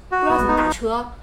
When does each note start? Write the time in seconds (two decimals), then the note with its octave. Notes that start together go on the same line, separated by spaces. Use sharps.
0.12 F#4
0.29 B3
0.48 D#4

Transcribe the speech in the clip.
不知道怎么打车，